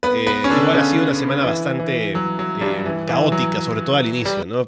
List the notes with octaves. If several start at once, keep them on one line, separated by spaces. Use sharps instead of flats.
B3 B4
B3 B4
C#4
D3 D4
C#3 C#4
E3
E3
F#3
F#3
G2 G3
E3
E3
F#3
G3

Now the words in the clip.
Eh, igual ha sido una semana bastante eh, caótica, sobre todo al inicio, ¿no?